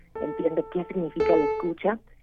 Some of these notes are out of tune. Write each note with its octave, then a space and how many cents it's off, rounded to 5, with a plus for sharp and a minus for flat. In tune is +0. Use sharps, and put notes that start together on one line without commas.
A4 +10
A4 -20